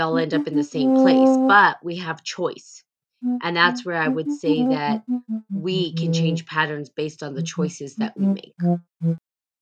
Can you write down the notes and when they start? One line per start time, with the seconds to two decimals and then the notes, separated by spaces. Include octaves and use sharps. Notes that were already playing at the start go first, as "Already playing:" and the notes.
0.12 C4
0.33 D4
0.53 D4
0.74 C4
3.23 B3
3.63 B3
4.05 C4
4.25 D4
4.46 D4
4.57 B3
4.66 C4
4.87 A3
5.08 B3
5.29 A3
5.50 G3
5.71 E3
5.91 E3
7.36 E3
7.57 F3
7.97 A3
8.18 G3
8.60 F3
9.01 E3